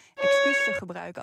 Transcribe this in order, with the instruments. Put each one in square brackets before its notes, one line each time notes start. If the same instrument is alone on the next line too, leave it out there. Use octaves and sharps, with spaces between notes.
[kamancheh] C#5